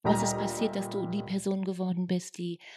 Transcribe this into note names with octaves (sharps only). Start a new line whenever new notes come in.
D2 A#2 G3 G4 D#5 A#5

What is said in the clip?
Was ist passiert, dass du die Person geworden bist, die